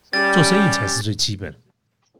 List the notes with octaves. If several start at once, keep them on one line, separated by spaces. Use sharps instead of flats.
G3 C#4 G4 A6